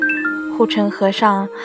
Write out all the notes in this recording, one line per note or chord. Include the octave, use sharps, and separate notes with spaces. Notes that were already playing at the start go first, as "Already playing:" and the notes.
G6
E7
A6
F6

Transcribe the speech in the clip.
护城河上